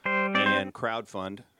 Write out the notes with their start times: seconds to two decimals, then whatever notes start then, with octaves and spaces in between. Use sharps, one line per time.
0.06 G3 C5
0.35 C4 D5
0.46 C5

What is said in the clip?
and crowdfund